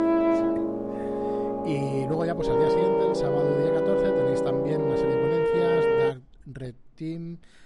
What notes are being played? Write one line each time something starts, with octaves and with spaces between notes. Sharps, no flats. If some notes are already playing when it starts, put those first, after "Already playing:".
Already playing: A#2 G#3 C#4 E4
G#4
C#3 E3 G3 C#4 A#4
B4
A#4
E2 C#3 G3